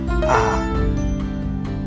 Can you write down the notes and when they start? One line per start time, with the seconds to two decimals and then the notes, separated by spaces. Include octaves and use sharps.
0.10 F4
0.22 D#5
0.34 A4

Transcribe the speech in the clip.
a,